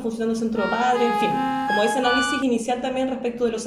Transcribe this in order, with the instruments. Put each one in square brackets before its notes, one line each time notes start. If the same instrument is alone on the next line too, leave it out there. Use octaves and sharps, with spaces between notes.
[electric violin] A#4
[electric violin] G#4 [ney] G#5
[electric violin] C4
G#6
D6 F#6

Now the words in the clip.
funcionando el centro de padres, en fin, como ese análisis inicial también respecto de los